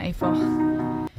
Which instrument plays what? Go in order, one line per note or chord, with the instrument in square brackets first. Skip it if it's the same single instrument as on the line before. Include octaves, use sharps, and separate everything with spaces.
[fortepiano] B2 [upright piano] D#4
[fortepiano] B2
D#4
B2